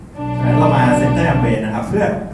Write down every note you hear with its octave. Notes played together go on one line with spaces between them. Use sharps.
B1 D4